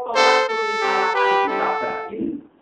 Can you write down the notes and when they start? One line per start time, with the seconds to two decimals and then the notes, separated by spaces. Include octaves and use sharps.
0.15 B3 D4 G4 A4 C5
0.49 A4
0.81 G3 C4 G4
1.14 G4 B4
1.47 G3 C4 E4 G4 A4